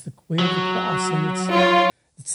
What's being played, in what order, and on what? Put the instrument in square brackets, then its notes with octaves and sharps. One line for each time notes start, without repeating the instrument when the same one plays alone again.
[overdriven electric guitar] F#3
[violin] F4 C#5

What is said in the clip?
the way of the cross and it's it's